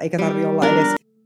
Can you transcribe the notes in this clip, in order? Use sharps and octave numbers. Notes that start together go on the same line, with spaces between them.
G3
D4 A#4